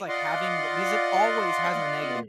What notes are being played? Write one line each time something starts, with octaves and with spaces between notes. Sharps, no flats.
F4 D5 D#5 F#5 C6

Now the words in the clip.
like having the, because it always has But a negative.